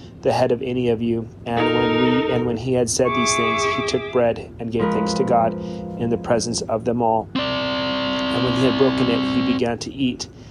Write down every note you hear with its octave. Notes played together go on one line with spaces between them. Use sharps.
D#4 A4 A#4
G#4 E5 C#6 D6
F3 G#3 A#4 B4
C4 D5